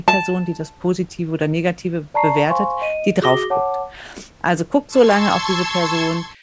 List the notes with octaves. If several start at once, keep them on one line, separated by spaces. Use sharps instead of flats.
A5
D5 A5 A#5 C#6 C7
C5 F5 G#5 C6 C#6
D#5 D#7
F#4 G#4 D6 D#6 A#6 G7
C#5 F#5 A5 D6
A5 C6 C#6 E6 G#6